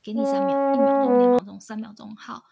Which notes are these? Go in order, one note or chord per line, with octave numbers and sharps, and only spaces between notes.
C#4
C#4
B3